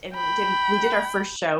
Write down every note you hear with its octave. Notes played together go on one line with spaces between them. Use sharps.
G5 B5